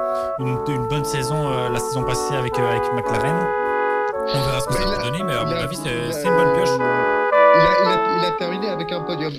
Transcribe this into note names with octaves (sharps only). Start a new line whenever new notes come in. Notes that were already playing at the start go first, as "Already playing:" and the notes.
Already playing: B3 F#4 C#5 E5
G#3 C#4 F#4 A4
G#3 C#4 E4
G#3 B3 F#4
B3 D4 F#4
B3 F#4 G#4 B4
A3 C#4 F#4 G#4 B4
B3 D4 F#4
A3 C#4 F#4 A4 C#5
A3 D4 F#4 B4 D5
A3 D4 F#4 C#5 E5
G#3 C#4 E4
B3 E4 G#4 B4
A3 D4 F#4 G#4 B4
A3 E4 B4 D5
A3 E4 A4
G#3 B3 D4 F#4 G#4
B3 D4 F#4